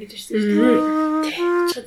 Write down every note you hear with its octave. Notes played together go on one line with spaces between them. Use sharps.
D#4
F4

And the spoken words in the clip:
гэж хэлсэн шүү дээ. Тий. Очиход